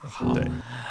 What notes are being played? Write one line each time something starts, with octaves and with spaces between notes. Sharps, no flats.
E1 E2 C#3 F#3 B3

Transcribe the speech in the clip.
好，对。